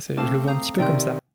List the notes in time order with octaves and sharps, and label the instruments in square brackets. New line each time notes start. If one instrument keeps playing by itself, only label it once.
[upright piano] A3 C4 [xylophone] F5 A5 D6 F6
[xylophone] F5 A#5 D#6 G6
[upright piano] C3 D#3 [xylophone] D5 G5 C6 G6